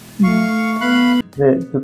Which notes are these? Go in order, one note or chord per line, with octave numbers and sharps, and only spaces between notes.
A3 F5 C#6
B3 F5 B5 F#6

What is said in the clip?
うんで、